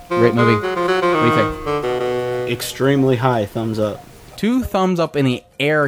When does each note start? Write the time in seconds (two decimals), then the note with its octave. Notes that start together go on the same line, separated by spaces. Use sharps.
0.11 F3
0.38 G#3
0.63 F#3
0.76 F3
0.88 F#3
1.02 F3
1.14 D#3
1.66 D3
1.83 B2
2.00 B2